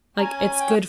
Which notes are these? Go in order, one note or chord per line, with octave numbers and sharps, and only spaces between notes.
C#4 G#5 A#5
G5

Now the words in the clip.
Like it's good